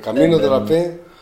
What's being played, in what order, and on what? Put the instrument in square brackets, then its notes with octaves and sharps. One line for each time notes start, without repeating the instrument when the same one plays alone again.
[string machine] G#2 G#3 [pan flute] C#5
[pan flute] C5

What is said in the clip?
camino de la fe